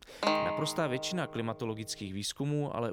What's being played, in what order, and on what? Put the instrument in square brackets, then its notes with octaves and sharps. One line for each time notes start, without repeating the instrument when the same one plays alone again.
[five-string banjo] D#3 G#3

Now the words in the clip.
Naprostá většina klimatologických výzkumů ale